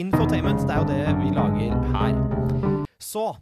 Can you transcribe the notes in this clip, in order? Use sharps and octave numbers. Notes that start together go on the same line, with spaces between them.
F1 E2 B2 D#3
F1 E2 C#3 G#3
G#1 G2 D3
G#1 F#2 D3
A1 G2 D3 G#3
C2 B2
C#2 C3 G#3
E1 D2 C3
D3 G3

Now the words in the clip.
Infotainment, det er jo det vi lager her. Så